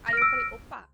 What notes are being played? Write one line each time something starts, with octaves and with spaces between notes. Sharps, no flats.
E6 F6 A#6 D7